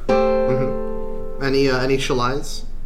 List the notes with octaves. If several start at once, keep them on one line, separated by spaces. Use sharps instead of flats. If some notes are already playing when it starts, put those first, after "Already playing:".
A3 G4 A4 C5